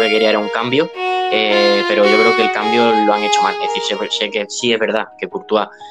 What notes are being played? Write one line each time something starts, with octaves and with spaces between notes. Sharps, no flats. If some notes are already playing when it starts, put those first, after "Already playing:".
Already playing: F5
A#4
F#4
F4
F#4
G#4
G#4
A#4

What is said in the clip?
que quería era un cambio, eh, pero yo creo que el cambio lo han hecho mal. Es decir, sé, que sí es verdad que Courtois